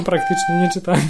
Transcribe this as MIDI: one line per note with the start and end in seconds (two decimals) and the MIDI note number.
0.16 0.71 79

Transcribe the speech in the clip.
praktycznie nie czytałem